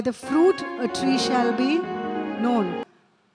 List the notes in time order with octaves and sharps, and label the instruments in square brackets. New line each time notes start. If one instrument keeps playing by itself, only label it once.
[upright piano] C4
[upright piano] C#4 [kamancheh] C#5
[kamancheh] F4
[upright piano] C#4 [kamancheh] F#4
[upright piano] F#3
G#3
A#3
C4
[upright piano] G#3 [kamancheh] F#4
[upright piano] A#3
D#4
[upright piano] D#4 [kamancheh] G#4
[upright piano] C#4
C4
C#4
C4
A#3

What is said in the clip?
the fruit a tree shall be known.